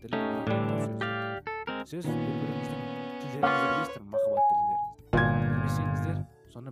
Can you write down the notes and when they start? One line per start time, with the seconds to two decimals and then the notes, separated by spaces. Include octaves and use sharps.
0.13 A3 C#4 D#4 G4
0.47 A2 D3 E3 G3 D4
1.01 G4 D5 F5
1.47 A4
1.67 G#3 C4 A#4
2.04 A#2 D#3 B3 C#4
3.43 A#3 C#4 F4 B4 C#5 F#5
4.14 C#5
4.37 G#5
5.13 G1 A#2 G#6